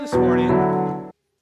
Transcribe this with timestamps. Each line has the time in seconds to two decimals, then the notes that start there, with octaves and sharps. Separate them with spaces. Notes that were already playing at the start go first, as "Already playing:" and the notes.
Already playing: D4
0.12 E2 B2 F#3
0.49 D3 F#3 E4